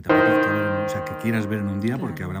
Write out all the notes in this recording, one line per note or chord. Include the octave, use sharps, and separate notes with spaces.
D#3 C5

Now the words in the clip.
te apetezca ver, en un- o sea, que quieras ver en un día, porque habrá